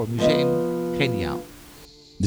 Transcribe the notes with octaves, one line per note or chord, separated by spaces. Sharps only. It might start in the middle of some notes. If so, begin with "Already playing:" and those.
F3 B3 D#5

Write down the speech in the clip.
het museum geniaal. De